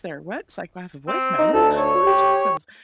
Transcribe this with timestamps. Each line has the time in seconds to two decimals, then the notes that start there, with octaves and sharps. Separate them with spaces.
1.07 C4
1.38 D#4
1.53 D2 A4
1.77 C#5
2.07 G4